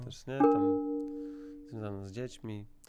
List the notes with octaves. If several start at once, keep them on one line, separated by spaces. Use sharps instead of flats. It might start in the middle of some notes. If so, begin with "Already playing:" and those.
D4 A#4